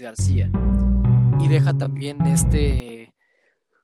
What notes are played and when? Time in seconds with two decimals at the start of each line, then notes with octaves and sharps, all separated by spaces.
0.19 F#1
0.54 A#1 G3
1.04 B2
1.33 C#3
2.20 E3
2.38 D1 A#1